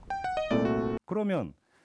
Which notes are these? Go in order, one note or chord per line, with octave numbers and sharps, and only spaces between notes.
G5
F#5
D#5
C2 A#2 A3 C4 D5
F#4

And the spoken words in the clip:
거예요. 그러면